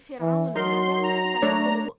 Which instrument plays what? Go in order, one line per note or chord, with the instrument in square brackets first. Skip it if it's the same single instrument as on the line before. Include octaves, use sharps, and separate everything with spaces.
[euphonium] E3
[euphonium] F#3 [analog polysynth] D#4 A#4 [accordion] C6
[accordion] A#5
[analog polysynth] A3 D4 C#5